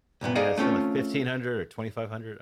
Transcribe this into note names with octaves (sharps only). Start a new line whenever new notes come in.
C2 F#2 A#2 B3
D#4 G#4 A4 D5 D#5 F5
A3 C4 C#4 F4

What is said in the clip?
yeah, something like fifteen hundred or twenty five hundred.